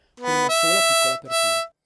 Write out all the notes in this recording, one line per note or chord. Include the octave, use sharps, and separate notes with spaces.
B3
E5
E5